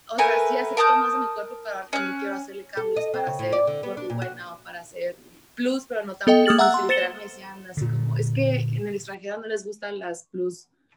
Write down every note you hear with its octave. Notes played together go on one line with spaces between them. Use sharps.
A3 A#4 B4 G#5
A#4 A5 D#6 G6
C#4 F#6
A4
D#5
C4
C#3
A2
D5
D3
B3
D4
A#2
F#4
B3 A4 D#5 G5
A#3 D#6 F6 A6 F#7
E5 F#5 A#5 E6 F#6
C6
C5 A6 C#7 E7 G7
A#2 D3